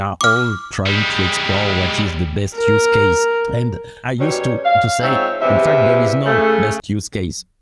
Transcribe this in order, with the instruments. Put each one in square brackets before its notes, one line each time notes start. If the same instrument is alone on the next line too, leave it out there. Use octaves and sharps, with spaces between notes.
[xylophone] D6 F6
[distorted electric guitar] G3 G#3
[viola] A#4
[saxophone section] F#2 B2 G3 C#5
F5
G#2 G#3 C4 F4 C#5 E5
E2 G2 C3 E3 E5
C#3 A3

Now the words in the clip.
are all trying to explore what is the best use case. And I used to to say, in fact, there is no best use case.